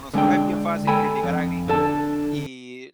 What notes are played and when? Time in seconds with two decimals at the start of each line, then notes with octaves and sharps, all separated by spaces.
0.14 D3 G#3 D4 G5
0.87 A4 G5 G#5 B5
1.23 F2
1.68 D3 A4 A5